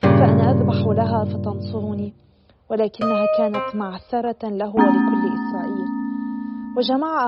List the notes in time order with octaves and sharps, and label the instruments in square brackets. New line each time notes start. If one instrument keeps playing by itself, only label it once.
[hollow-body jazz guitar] G2 A#2 C#3
[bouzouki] D#5
C4
[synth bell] A3 B3 C#4 A#5 D#6 A6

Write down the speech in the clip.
فأنا أذبح لها فتنصرني ولكنها كانت معثرة له ولكل إسرائيل. وجمع